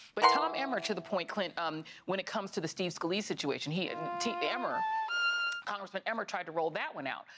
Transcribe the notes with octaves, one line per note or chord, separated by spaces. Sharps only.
E3 A#4 F#5 C6
F4
A5
F6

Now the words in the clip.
But Tom Emmer, to the point, Clint, um, when it comes to the Steve Scalise situation, he T- Emmer Congressman Emmer tried to roll that one out.